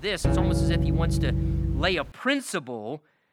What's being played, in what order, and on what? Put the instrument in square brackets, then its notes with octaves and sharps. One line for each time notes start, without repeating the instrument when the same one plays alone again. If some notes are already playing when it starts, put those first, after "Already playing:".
[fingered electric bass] F#1 B1 C#3 E3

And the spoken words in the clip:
this it's almost as if he wants to lay a principle